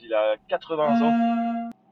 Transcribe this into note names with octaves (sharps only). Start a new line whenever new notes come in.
A#3 F5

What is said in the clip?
Il a 80 ans.